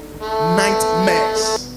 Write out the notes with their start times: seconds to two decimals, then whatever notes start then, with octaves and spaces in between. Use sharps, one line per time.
0.23 A3
1.36 A3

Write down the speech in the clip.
nightmares,